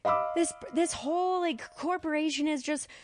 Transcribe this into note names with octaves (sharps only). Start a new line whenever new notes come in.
D#5 F5 B5 D6 E6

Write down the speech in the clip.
this this whole like corporation is just